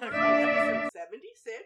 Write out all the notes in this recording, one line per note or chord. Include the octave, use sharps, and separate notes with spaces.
A#3 D4 D5 E5